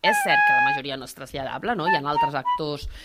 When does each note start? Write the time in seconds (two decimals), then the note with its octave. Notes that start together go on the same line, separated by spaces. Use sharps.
0.04 A5
0.12 G#5
0.21 G5
0.28 G#5
1.86 A5
2.15 A#5
2.45 B5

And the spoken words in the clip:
És cert que la majoria no és traslladable, no? hi ha altres actors